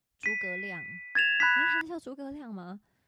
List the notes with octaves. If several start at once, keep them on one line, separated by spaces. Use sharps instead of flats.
B6 D#7
G#6 A6 E7 F7
B5 F#6 G#6 B6